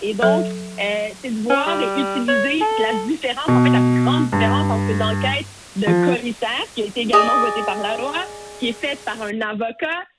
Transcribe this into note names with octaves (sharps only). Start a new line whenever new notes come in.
F#3 A4 E5
C#4
G3
C#5
A4
B2
G2
F3
G#4 D5 D#5